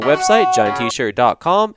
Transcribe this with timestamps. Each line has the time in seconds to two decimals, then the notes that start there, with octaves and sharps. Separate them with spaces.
0.02 B2
0.14 F#4
0.66 C#3